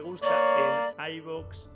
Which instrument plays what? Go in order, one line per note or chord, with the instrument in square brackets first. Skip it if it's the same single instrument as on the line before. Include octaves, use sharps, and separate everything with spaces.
[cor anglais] A#3 [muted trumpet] C#5 [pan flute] D5